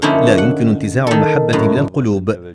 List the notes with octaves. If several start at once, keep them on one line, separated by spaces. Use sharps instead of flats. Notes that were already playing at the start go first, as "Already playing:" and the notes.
D3 F3 A#3 C#4 D#4 E4
F#5
D#3 A4
F#2 A2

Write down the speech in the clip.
لا يمكن انتزاع المحبة من القلوب